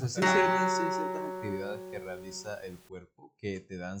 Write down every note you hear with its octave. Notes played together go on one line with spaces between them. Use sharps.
F#3 G4